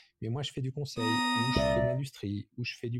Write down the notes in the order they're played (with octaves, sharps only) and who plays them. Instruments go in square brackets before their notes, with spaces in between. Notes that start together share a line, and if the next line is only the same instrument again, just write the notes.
[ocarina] B3 [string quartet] A#5 D#6
[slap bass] C2 A#2 [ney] D5 [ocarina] E5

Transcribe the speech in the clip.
mais moi je fais du conseil, ou je fais de l'industrie, ou je fais du